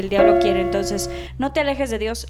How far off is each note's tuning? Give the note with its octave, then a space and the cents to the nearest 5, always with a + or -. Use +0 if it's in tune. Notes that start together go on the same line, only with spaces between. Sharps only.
F4 +0 C#5 +0 E5 +35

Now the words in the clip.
el diablo quiere. Entonces, no te alejes de Dios.